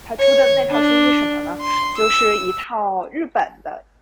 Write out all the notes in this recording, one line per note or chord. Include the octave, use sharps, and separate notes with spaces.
C#5
D4
C6
E6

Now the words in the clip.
它出的那套书是什么呢？就是一套日本的